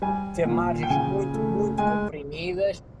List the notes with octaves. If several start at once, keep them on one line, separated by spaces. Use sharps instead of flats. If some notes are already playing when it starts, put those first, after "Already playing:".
G3 G#5
A#2
G5
C#3 G#5
A3
G#3 G#5